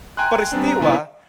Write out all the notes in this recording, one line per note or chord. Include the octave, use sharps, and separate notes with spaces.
G5 G#5 A#5 C6 F#6
G3 B3 C4 D4
A#5
C3 D#3 B3 E4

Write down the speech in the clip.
peristiwa,